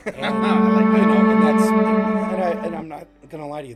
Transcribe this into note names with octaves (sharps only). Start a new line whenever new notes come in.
G3 A3